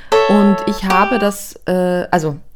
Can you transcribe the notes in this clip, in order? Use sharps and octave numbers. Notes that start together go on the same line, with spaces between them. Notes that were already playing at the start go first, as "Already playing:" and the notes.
A4 C#5 E5
G4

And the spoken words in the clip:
Und ich habe das, äh, also